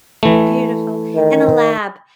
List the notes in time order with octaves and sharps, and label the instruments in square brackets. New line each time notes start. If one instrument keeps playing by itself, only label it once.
[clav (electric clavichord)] E3 A3
[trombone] D#3